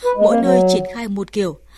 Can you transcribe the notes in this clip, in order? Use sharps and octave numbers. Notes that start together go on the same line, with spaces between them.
B4
G#3
A#3
F#3